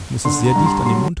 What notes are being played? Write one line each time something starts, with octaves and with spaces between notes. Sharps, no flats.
D3 C6
A#5
G2
C6
F#3 C6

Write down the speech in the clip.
Ich muss es sehr dicht an den Mund